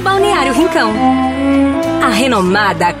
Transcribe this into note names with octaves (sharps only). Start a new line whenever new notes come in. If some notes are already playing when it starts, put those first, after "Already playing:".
F4
E4
C4
C#4
E4